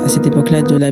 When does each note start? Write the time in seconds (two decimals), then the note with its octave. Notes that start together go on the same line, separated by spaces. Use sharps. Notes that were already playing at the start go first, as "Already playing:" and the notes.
Already playing: B3 D#4 F4
0.09 A#3
0.31 A#3
0.61 B3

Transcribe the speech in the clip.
à cette époque-là de la